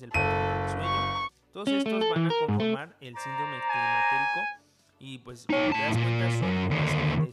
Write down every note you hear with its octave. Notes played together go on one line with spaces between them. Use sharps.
F#1 A4 D#7
C#6
C#4
A3
A4
E3
A#4
G#2
A3
C5 D5 A#5
G#5
D#4 C#5
A2 A5
A#2
F#2
D#2 D3